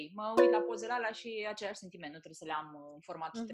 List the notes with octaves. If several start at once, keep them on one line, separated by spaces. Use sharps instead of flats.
F4 B4 C#5 A6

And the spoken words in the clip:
Mă uit la pozele alea și e același sentiment. Nu trebuie să le am în format uh-huh.